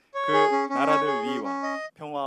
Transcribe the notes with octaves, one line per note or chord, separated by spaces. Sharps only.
C#5
G#4
C#4
C#4
C#5
G#4
C#4
C#4
D#5